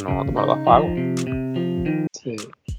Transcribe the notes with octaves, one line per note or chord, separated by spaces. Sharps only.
C#3
D#4
F3
C3
C3
F3
D#3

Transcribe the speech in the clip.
No, tú me lo das pago. Sí.